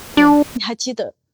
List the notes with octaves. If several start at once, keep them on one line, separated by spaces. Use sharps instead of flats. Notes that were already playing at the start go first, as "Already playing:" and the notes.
D4